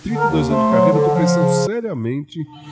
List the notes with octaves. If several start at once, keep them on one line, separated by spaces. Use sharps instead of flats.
D3 A4
A#4
D#2
A3 C5
F#3
D3
F3
C#3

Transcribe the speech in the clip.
32 anos de carreira, eu tô pensando seriamente